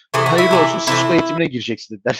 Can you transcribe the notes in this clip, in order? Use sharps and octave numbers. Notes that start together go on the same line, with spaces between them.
C3 E3 A3 G#4
F#4
E4
C3 E3 A3
C3 E3 A3 E4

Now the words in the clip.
hayırlı olsun Cisco eğitimine gireceksin dediler.